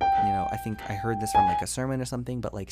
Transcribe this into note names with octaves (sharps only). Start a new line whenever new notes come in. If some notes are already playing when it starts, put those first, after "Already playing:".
G5
G#5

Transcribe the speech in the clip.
you know, I think I heard this from like a sermon or something, but like